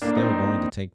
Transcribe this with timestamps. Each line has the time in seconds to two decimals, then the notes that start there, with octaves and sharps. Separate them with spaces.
0.02 A2 A#3 D4
0.16 C4 D#4